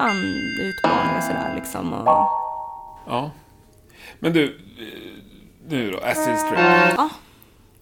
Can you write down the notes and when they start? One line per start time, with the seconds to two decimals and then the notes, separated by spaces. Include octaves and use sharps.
0.05 G6 C7 F7
0.84 E3 A#3 C4
2.06 D#5 G5 A5 A#5 C#6
6.15 D#4
6.56 F3 F#3 D#4 F4 F#4 A5